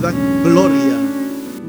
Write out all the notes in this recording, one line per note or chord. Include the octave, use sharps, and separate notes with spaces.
C#4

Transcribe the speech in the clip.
dan gloria